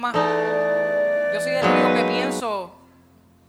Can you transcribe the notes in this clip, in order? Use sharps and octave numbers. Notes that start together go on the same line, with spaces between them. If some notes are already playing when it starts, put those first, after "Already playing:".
E2 A3 D#4 D5
F#3 G#3 A#3 B3 D#4 B4